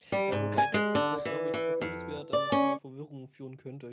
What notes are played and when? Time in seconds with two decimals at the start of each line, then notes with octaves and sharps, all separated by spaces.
0.12 G3
0.32 G#2
0.58 G#5
0.74 G#3
0.95 D3
1.25 E3
1.54 E3
1.81 F2
2.33 D5
2.52 C#4